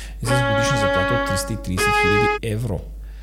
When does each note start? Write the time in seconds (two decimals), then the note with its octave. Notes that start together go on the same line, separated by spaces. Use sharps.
0.25 C#4
1.76 G#4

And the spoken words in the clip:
и с годишна заплата от 330 хиляди евро.